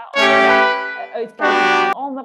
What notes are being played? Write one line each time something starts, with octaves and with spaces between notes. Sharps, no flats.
A3 C#4 G4 C#5
B4
B3 D4 F#4 G4